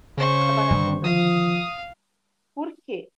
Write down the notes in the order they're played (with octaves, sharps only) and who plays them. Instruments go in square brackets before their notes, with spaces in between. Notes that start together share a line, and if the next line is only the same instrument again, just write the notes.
[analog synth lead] C#3 [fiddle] C5 C#6
[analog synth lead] G2 [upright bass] D3 D#3
[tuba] F3 [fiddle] F5 [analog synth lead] D#6